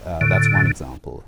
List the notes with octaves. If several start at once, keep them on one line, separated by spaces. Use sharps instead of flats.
A2 D3